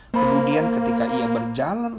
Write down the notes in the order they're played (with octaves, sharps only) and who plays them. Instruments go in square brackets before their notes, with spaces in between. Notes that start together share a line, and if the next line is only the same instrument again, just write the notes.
[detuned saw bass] A#3 [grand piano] C5 B5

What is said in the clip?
Kemudian ketika ia berjalan